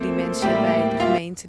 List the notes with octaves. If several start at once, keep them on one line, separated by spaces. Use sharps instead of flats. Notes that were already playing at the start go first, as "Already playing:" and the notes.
Already playing: D2 A#3 C4 A4 C5
A2 G3 A#3 E4 G4 G5
F4 F5